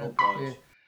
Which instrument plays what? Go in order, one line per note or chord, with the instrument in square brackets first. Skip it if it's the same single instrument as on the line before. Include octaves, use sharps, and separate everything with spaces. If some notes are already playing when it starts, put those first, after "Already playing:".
[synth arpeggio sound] B5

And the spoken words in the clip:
Não Porque... pode.